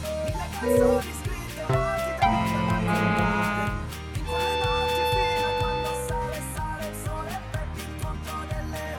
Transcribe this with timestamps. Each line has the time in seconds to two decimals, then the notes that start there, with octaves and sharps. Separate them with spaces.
0.03 D#5
0.34 A5
0.62 B3 A#4 B4 C#5
1.69 C3 E5
2.22 A2 F3 F5 G5 B5
2.86 G#3 G#5
4.27 B4 A5